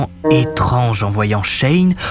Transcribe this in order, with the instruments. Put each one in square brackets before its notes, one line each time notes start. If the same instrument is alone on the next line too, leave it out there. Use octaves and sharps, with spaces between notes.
[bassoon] D#3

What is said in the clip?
étrange en voyant Shane